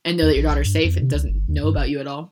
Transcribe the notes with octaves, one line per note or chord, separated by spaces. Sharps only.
E2
A#1
B1
G2
F2
C3
C#2
G1
D#2
G2
G1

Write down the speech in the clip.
and know that your daughter's safe and doesn't know about you at all.